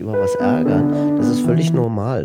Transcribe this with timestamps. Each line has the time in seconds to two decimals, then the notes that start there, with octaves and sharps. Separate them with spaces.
0.13 B4
0.40 B3
0.65 D3
0.92 D4
1.19 B3
1.44 E3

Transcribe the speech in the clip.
über was ärgern, das ist völlig normal.